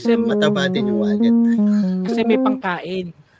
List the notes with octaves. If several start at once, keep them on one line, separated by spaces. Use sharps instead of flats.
A#3
G#3
F#3
A#3
G#3
A#3
G#3
F#3
A#3
A#3
C4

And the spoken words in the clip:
Kasi- mataba din yung wallet. Kasi may pangkain.